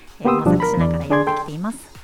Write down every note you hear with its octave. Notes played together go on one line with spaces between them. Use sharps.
A#3 B3 G4 C6 D#6 E6
D2 B2 F3 G3 D4
A#4 B5
E2 D5
D3 D4 G#4 D5 C6 G#6
A4 G5 C6